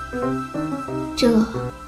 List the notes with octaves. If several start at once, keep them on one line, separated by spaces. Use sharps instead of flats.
B3
C3 C4
D#3 D4
C#4
C3 D#4
D#3
B2